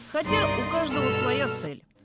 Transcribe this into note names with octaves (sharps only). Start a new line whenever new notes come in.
G1 C2 D#4 D5 C6 D#6
G2 B2 A4 E6 F6